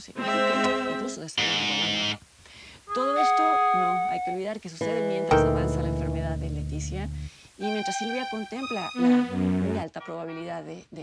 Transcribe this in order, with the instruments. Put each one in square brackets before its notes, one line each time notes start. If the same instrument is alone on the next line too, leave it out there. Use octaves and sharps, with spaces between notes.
[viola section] G#3 C4 C5 E5
[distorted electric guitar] G#2
[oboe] G#4
[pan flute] F#5
[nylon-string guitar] E3
[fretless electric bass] D2 A#2 [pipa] D#3 A4 G5
[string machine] G5
D#6
B3
F#2